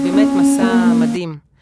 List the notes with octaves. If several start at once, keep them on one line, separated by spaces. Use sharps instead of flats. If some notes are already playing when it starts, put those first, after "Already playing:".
Already playing: C#4
C#4
A#3